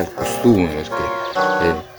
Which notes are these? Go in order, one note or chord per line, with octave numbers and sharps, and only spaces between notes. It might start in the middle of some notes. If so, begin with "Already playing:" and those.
C2 A#2
F4 A#4 C#5
D#3 F#3 D4 B4 C#5